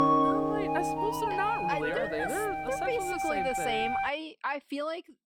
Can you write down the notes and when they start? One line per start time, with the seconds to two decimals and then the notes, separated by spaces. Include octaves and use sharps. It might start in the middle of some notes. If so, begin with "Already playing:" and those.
Already playing: D#3 C#4 C#6
0.61 G5
0.66 G#5
0.96 A#5
1.12 B5
1.20 A#5
1.27 G#5
1.82 B4
1.92 C#5
2.01 D#5
2.10 E5
2.19 G5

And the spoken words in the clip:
oh, I, I suppose they're not I- really, they're are they? the- They're, they're essentially basically the the same. same. I I feel like